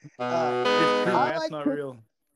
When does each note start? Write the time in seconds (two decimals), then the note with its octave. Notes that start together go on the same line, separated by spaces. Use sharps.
0.20 B2
0.63 G#3 B3 D#4
1.05 B2